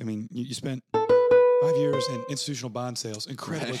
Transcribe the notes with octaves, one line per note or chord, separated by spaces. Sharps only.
A4
B4
B4
C5